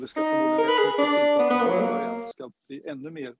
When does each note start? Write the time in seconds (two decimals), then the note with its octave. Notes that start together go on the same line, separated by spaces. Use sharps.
0.16 D#4
0.58 A#4
0.68 B4
0.78 G#4
0.98 D4
1.39 B3
1.50 B3
1.60 A#3
1.66 F3
1.70 F#3
1.80 A#3